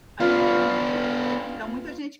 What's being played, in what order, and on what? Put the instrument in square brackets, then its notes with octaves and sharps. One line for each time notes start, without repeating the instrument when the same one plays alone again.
[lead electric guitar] B3 D4 [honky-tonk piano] F4